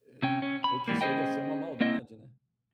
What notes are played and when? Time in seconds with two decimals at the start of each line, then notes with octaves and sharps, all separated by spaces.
0.22 C3 C#4 G5
0.42 C#4
0.64 B5
0.88 G#2 E3 G3 A#3
1.01 C#4 G#4 A4 C5 D#5 G5
1.81 A#3 C4 E4 D#5